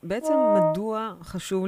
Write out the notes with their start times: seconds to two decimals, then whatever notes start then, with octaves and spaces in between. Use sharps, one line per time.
0.24 D#4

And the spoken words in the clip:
בעצם מדוע חשוב